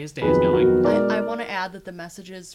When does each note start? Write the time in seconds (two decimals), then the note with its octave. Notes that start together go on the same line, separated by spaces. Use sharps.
0.21 F2 D#3 F#3 B3 D#4 G#4 B4
0.53 F2 D#3 F#3 B3 D#4 F#4 A#4
0.84 B2 G#3 D#4 A#4 D5